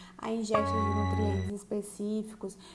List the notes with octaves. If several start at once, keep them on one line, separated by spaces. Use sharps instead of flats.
F#2 C#4 C#5 B6